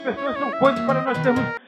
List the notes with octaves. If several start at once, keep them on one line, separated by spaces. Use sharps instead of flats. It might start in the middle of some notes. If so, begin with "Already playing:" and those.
Already playing: C#4 E4
C#5
D#5
C#5
E5
A#3 C#4
F#3 A#3
D#3 F#3 D#5
B4
B2 D#3
C#3 A#4
B2 D#3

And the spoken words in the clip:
pessoas são coisas para nós termos,